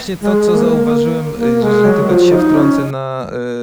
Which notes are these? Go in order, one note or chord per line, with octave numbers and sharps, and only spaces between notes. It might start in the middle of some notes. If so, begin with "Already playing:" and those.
G#3
A#3
A#3
A#3
G#3
F#3
F3
D#4
C#4